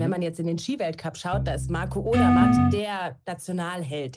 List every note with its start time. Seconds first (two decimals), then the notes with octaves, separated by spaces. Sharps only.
1.33 C2
2.13 F#1 B3
2.39 G#1 A#2 A3
2.56 F#2 C#3